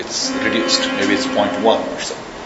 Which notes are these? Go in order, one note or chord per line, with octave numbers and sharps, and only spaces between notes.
C4 C#4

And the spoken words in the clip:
It's reduced. Maybe it's 0.1 or so.